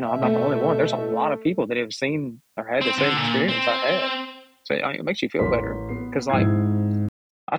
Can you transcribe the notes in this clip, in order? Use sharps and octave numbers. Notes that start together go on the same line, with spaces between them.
B2 E5
A3
C4
D3
A#2
C4
A1 A#4 C#5 C6 B6
B3 C7
G#2 C4 E4 E6 G#6 C7